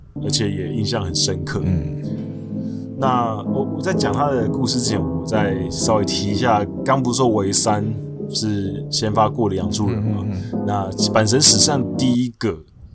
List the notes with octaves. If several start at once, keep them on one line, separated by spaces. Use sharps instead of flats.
D3 G3 B3 D#4
D3 G3 B3 D#4
D3 G3 B3 D#4
D3 G3 B3 D#4
G#2 E3 A3 C4
G#2 E3 A3 C4
G#2 E3 A3 C4
G#2 E3 A3 C4
E2 C3 D#3 G#3
E2 C3 D#3 G#3
E2 C3 D#3 G#3
E2 C3 D#3 G#3
F#2 D#3 G3 C4 E4
F#2 D#3 G3 C4 E4
F#2 D#3 G3 C4 E4
F#2 D#3 G3 C4 E4
D3 F3 G#3
D3 F3 G#3
D3 F3 G#3
D3 F3 G#3
G#2 F3 G#3 B3
G#2 F3 G#3 B3
G#2 F3 G#3 B3
G#2 F3 G#3 B3
F#2 D#3 F#3 A#3 D4
D#3 F#3 A#3 D4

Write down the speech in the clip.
而且也印象很深刻。嗯，那我我在讲他的故事之前，我再稍微提一下，刚不是说维三是先发过的杨助人嘛？嗯嗯嗯，那阪神史上第一个